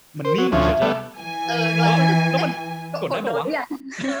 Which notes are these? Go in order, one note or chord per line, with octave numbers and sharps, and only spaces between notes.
A#4 C5
F#3 F#4
D2 F3 C#4 E5
G3 A3 B3
E3 G#5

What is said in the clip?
มันนิ่งเฉยใช่ป่ะเออเราก็จะแล้วมันเอ๊ะกดได้ปะวะหรือยัง